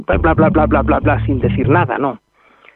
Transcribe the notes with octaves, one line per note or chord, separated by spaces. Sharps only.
G1 D#2
A2 C#3 F#3 G#3
C#2 A#2 A3
C#2 A2
D2 A#2 G3
A2 C#3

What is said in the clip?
bla, bla, bla, bla, bla, bla, bla, sin decir nada, no.